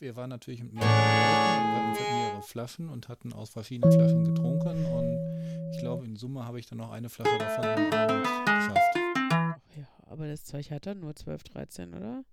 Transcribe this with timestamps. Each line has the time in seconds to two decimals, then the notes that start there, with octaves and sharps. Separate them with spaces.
0.81 A2 E3 C#4 D4 G#4 C#5 F#5
1.94 G#3 G#5
3.83 E3 C#5
7.25 G#4
7.40 A3
7.63 A3
7.77 D#4
7.92 A3
8.09 C4
8.24 B3
8.47 G#3
8.76 F5
8.95 F4
9.15 C4
9.30 E3